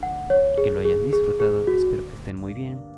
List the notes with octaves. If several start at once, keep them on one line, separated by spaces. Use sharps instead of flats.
F#5
C#5
G#4
G#4
G#4
G#4
F#4